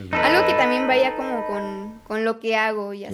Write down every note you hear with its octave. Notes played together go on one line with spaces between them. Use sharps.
D#4 A4 B4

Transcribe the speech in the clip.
Algo que también vaya como con, con lo que hago y así.